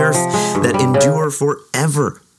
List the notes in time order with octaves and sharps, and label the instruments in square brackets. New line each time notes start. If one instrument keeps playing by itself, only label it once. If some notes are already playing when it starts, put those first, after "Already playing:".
Already playing: [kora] C3 C4
F3
G#3
G2
G3
C#3